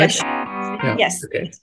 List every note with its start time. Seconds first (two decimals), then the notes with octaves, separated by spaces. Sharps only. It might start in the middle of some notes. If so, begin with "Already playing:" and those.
0.20 B3 C#4 D#4 F4 G4
0.46 G3 B3 C#6
0.79 A#4 C5